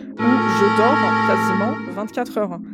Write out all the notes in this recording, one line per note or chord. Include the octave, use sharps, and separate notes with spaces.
A2 C#4 A4 A#4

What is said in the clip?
où je dors quasiment 24 heures.